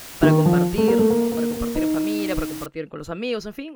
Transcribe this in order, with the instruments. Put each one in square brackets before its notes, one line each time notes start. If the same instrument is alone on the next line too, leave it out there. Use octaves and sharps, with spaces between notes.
[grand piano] D#3
F3
A3
A#3
A3
A#3
A#3
A#3
D#4